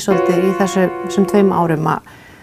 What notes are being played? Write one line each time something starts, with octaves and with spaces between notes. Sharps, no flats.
F4 F#4 B4 C#5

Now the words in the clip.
svolítið í þessu sem tveim árum að,